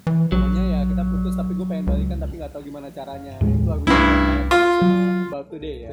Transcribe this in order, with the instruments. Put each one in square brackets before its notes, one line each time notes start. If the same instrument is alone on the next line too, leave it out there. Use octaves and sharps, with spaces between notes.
[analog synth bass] E3
[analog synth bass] A#1 [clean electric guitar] F#3
[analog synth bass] C#2
[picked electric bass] D#2 A2 G#3
[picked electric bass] C2 A3 C#4 [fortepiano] G2 E4
[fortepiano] F4
[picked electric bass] F#3